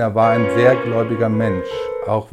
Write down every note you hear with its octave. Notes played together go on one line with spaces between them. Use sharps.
A#3 C#4 F4 B4 C#5
B4
A#4 C5
A4 B4